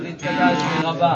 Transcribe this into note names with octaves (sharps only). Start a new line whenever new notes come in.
D3
D#3